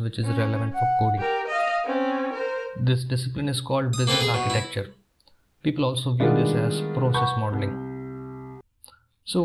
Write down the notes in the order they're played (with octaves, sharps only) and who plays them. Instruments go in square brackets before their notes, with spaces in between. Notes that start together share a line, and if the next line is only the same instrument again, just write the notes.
[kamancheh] C#4
F#5
G4 A#4
D#5 F5
C4 C#4
A#4 C5
[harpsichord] D#6
A#3 C4 A4 B4
G#4
B2
E4
[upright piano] D#3 G3 G#3 B3 D4 F4
B4 F#5 A5 C#6 G6
C2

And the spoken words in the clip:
which is relevant for coding. This discipline is called business architecture People also view this as process modeling. So